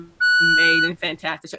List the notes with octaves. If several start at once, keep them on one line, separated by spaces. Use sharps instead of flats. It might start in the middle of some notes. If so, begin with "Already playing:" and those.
F#6